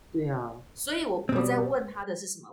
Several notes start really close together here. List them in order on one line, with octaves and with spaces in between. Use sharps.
C4 B2 G3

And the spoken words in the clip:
对啊，所以我我在问他的是什么？